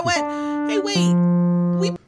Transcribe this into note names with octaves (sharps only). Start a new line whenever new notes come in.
D4
F3